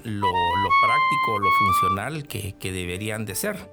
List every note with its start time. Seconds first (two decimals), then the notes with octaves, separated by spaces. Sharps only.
0.22 B5
0.33 A#5
0.51 B5
0.69 C#6
0.88 C6
1.42 C#6
1.69 D6